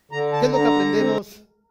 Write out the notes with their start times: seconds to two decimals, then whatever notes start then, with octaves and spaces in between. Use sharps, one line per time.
0.11 D3 A#5
0.33 A5
0.54 D3 A#5
0.98 C4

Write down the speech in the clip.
¿qué es lo que aprendemos?